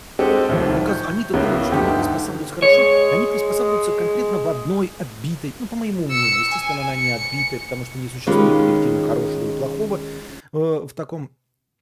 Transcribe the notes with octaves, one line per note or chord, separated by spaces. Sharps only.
G#3 C4 F#4 G4 A4 D#5
D1 C2 A2 D#3 F3
C#6 G6
C#2 C#3 A#3 B3 E4 F#4
G1 D2 D#4 G4 A4
G#3 C#5
E6 C#7
G#5
C#7
D#3 G#3 C#4 F4 G4 B4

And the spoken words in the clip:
Они-то думали, что они приспосабливаются хорошо, они приспосабливаются конкретно в одной отбитой, ну, по моему мнению, естественно, она не отбитая, потому что не существует объективно хорошего или плохого э, в таком,